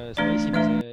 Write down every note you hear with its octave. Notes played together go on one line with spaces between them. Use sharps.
E3 A3 D4 D5
E3 A3 D4 E5